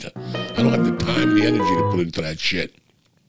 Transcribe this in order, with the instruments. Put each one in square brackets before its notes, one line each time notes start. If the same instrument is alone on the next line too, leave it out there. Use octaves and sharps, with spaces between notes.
[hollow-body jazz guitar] B1
D#5
A#3
F3
E2
D#4
G#4
B4
G#2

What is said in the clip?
to. I don't have the time and the energy to put into that shit.